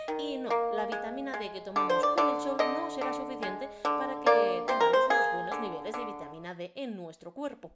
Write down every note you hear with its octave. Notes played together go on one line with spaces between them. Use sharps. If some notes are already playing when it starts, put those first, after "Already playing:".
Already playing: D#5
D#3
A#3
G#3
G#3
D3 D5
C5
D5
D3 D5
D3 D#5
D3
G#3
D3
A#3 D5
C3 C5
A#4
C5
A#3 G#4
D3
D3